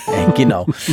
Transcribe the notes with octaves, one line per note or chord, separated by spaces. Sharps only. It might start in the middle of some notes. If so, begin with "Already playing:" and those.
B3 A4 D5